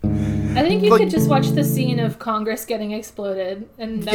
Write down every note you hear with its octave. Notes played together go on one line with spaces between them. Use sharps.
D2 G#2
F#3
C#3 E3 A3